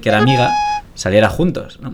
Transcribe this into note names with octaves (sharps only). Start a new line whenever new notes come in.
F5
G#4
G#5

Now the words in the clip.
que era amiga saliera juntos.